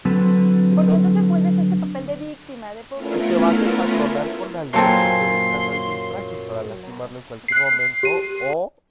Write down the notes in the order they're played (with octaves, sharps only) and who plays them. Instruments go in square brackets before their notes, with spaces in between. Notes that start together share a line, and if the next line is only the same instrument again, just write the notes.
[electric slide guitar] D3 F#3 C4 A4 B4
[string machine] A3 B3 C#4 E4 F4 A#4
[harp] F#2 A#2 G#5 [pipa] C4 A4 A#4 [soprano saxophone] C6
[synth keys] F#6 C7
[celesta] G4 D#7